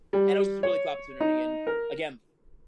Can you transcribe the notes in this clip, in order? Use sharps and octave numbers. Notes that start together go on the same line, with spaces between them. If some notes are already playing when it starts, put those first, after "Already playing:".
G3
C#5
D#4
A#4